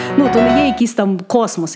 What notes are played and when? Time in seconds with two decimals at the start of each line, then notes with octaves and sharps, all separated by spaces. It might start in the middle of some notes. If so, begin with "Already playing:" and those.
Already playing: G2 B2
0.10 F#3
0.25 C#2 F#5
0.37 C#2 E5
0.49 F#5